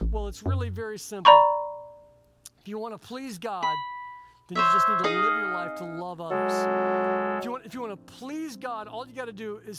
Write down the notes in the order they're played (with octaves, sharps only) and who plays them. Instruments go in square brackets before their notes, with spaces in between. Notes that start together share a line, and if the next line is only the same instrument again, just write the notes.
[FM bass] A1
F#2
[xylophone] D5 A#5 B5 C#6
[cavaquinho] B5
C5 C#5 E5
D#4 G#4 D#5 F5
[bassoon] F#3 [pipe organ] G#3 A4